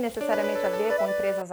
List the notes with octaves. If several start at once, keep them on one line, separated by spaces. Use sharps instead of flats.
D4 C#5 D5
B4
B4
A4
B4
A4
B4 D5
E5
D5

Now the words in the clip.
necessariamente a ver com empresas